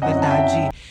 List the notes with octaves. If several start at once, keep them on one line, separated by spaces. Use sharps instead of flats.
F#2 F#3 C4 E4 D#5 F#5
A5
E5 G5